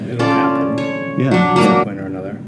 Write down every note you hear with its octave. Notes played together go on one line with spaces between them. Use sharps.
C#4 F4 A4 D5
C#5
F#3 D4
F#3 A#3 A#5 D6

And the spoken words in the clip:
that it'll happen yeah, at yeah. some point or another.